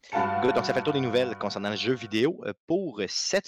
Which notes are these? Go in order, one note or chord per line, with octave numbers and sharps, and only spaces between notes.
G2 F#4 F5 A5 C#7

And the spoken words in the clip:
Good, donc ça fait le tour des nouvelles concernant le jeu vidéo euh, pour cette